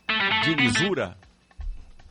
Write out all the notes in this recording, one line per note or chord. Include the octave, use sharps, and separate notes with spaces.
A3
G3
A3
A3
B3
A3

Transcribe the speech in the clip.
de lisura?